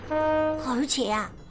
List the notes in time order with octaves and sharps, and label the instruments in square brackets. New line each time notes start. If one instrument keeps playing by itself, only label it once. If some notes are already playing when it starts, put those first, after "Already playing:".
[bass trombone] D#4